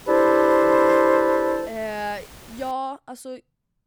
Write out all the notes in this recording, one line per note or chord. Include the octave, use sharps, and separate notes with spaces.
D4 E4 G4 A4 B4 C5